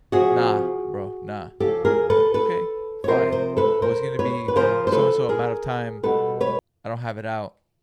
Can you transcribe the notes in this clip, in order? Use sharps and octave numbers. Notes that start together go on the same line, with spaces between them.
C3 F3 F#4 G#4
C#3 F3 G4 A4
G#4 A#4
A4 B4
A4 B4
C#5
C3 F3 A#4 C5
A#4 C5
A4 B4
A#4 C5
B4 C#5
B4
C#3 F3 A#4 C5
C5
A4 B4
G#4 A#4
B2 G3 A4 B4
B4 C#5